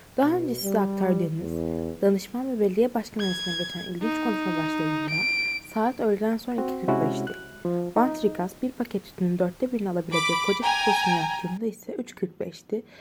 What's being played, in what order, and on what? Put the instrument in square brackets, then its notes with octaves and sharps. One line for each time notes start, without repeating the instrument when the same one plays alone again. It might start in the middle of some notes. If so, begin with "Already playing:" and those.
[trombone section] B2
G3
E2
[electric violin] G#6
D#4
D7
[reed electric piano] C4 F#4
C3 G#3 C#4 E4 F#4
F#6
F3
D#4
[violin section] B5 D6
G5 G#5 A#5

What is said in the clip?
Daha önce size aktardığımız danışman ve belediye başkanı arasında geçen ilginç konuşma başladığında saat öğleden sonra 2.45'ti. Van Trikas bir paket tütünün dörtte birini alabilecek koca piposunu yaktığında ise 3.45'ti